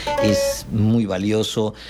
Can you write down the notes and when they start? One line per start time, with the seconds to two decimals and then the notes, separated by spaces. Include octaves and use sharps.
0.07 D4
0.18 C#4
0.28 C#4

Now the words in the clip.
es muy valioso,